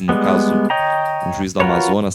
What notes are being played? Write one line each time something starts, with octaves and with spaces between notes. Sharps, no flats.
G3 G#3 B3
C#5 D#5 G5 A#5
F4 F#4 A#4 B4 C#5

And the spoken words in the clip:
no caso, um juiz do Amazonas